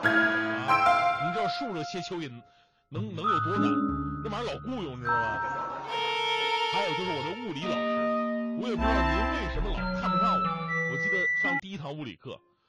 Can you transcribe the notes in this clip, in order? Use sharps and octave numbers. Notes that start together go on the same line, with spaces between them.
A2 F6 G#6
G5 C6 E6 D7
F5
A2
D#6 E6 F#6
G#3 C#4 D4
D2
A#5 E6 G6
A4 A#4
A#3 G4 D#5 A#5
B1 C4 E4 A5
E1
F#3 F6
F#3 E6
E3 D6
B6
C#4